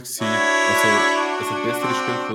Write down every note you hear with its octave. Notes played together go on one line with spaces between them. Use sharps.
D4 E4 F#4 C#5
C4